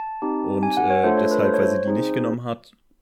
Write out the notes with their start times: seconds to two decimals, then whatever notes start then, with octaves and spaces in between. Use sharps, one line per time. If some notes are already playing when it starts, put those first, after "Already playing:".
Already playing: A5
0.22 C4 D#4 G4
0.63 G#5
0.77 F#5
0.90 C#5
1.04 A3 D4 F4 A4 C5
1.17 C#5
1.31 B4
1.45 C5
1.54 C#5
1.64 C5
1.86 C4 D#4 G#4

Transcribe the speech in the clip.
Und äh, deshalb, weil sie die nicht genommen hat,